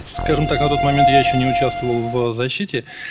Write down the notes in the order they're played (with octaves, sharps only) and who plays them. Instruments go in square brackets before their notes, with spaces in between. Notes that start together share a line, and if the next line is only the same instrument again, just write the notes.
[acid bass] F1 [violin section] F5